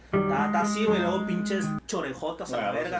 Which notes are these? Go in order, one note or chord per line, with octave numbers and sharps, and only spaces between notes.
F#2 D#3 F#3 G3
G#3
G#3
F#2 D#3 F#3 G#3
D#3